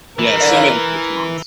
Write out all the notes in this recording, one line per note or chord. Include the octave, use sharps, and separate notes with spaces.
E3 A#4